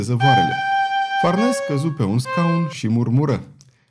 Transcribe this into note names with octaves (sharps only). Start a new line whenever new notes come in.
G5
G5
C#5
C5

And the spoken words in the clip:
zăvoarele. Farnes căzu pe un scaun și murmură.